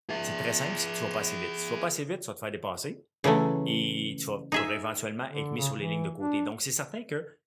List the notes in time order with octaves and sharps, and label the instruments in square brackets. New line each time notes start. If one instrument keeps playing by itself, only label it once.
[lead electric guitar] G#4 E5
[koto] C#3 E3 F#3 A3
D#4 G#4 E5
[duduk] D3
C#3
E3
D4